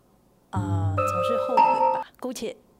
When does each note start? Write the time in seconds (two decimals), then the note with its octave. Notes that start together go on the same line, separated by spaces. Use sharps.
0.56 G2
0.97 C5 D5 D#6 E6
1.57 A5 A#5